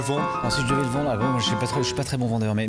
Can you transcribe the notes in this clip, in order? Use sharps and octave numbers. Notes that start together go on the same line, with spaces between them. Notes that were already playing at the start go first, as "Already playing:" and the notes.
Already playing: C#3
F3 C#6
D#6
F3
F6
F3 D#6
B3
F3 C#6
F3
B2 B5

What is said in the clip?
vendre? Alors si je devais le vendre, ah je ne suis, pas très bon vendeur, mais